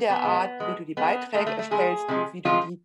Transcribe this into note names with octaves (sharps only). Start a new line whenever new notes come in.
B3
B2 G#3
A2 G#3
A2 G#3 B3
A2 G#3 A3
A3
A3
A2 G#3 G#4
C3 F3 G#3
C3 F3 G#3 F4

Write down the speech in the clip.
der Art, wie du die Beiträge erstellst und wie du die